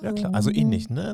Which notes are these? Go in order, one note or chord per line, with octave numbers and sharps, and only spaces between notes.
G#3
F#3
G#3
A3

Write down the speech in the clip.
Ja klar, also ähnlich, ne?